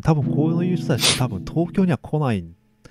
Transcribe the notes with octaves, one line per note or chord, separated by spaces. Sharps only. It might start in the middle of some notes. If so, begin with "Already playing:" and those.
C3 D#3 F#3 A3 B3 E4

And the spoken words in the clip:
多分こういう人たちって多分東京には来ない、